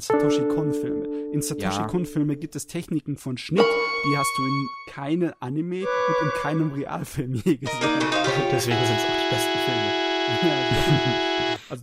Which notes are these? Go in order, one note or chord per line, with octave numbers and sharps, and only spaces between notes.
D4 A4
A#4 B5 C#6
B4 C#5 D6
A#4 D#5
A#3 D#4 D5
C#3 D#4 F#4 A4
D#4 C5 F5
F4 G4 C5 C#5
E4 F#4 G#4